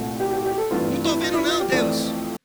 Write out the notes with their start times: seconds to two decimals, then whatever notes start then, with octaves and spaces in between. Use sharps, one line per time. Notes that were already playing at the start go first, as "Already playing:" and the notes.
Already playing: C2 A#2 A3 C4
0.20 G4
0.33 G4
0.46 G4
0.58 A4
0.71 G2 E3 A3 C4 F4
0.88 F4
1.05 E4
1.21 F4
1.34 E4
1.47 F4
1.60 G4
1.72 F2 E3 A3 C4 D5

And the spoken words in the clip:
Não estou vendo não, Deus.